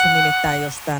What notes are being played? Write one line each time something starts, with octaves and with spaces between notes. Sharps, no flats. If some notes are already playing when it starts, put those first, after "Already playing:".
Already playing: F#5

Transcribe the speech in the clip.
Nimittäin jos tämä